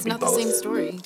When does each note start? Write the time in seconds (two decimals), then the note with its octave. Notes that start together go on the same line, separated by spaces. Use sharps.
0.18 B3 A#4
0.32 F#4 G#4 A#4 B4 D5
0.49 F#4
0.62 C4 D#4
0.74 F4 F#4 A#4 D5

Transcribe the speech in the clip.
to be not both. the same story.